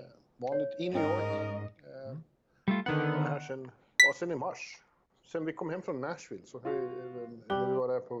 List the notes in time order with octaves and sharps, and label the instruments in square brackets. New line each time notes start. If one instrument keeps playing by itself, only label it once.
[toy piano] C#5
[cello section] G#2 D#5 [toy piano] C#4 [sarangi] A#4
[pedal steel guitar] G3 A3 F4
[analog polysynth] D3 D#3 B3 [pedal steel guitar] F#5 F#6
[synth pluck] B6
[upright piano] F4 F#4 F5
[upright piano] G3 F#6 G7 [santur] G4